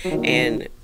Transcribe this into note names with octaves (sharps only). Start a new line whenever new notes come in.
F#3
D#3
A#2
D#3